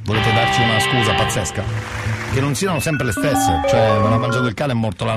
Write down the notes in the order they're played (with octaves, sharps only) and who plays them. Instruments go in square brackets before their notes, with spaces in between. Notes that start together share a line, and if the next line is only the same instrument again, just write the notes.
[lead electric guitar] C2 G4
[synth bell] E7
F#6
C#4
G5
G#5
C#5
A4
C#6
B3
F6